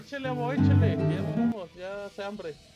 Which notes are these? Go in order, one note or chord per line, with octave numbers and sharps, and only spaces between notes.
D3
G2 D3 C4 F#5 G#5
E5
D#3 D#4 G4 A5
C#5 D#5 G#5
A#3